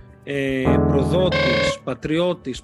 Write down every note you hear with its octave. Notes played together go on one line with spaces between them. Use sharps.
E2 D3 G#3
C5 C#5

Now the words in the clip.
ε, προδότης, πατριώτης,